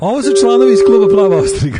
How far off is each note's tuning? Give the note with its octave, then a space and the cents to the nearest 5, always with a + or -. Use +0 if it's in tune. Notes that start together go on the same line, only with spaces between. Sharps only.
G4 +0 C#5 +0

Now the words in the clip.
Ovo su članovi iz kluba Plava Ostriga.